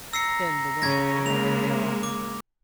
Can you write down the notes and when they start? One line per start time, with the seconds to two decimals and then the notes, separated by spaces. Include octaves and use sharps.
0.13 A#5 E6 C7 C#7
0.82 C#3 C#4 G#6 A#6
1.26 G#3 A#3 F7
2.03 D6